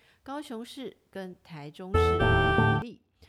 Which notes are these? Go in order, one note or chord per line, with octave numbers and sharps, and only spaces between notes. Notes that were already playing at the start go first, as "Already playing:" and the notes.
E2 A4
D1 D#2 A2 G4
A2 D3 A3